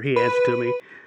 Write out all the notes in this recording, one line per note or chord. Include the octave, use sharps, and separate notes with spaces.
B4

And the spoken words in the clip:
He hands it to me.